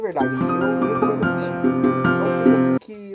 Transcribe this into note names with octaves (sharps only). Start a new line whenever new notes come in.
C3 G6
F3 D6
D#6
C4 F6
C3 D6
D6
C3 D#6
F3 F6
C4
C3
C3
F3 F6
C4
C3